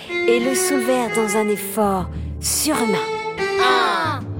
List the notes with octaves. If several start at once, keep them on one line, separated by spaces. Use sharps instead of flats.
F4
F#4
G#4
A4
G4